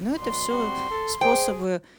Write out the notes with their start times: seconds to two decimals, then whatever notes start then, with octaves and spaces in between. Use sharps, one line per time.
0.20 B2 F#3 D4 C6
0.49 G3 C4 F#4
0.91 A4
1.21 G#4 C5 D5 G5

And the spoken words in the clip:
Но это все способы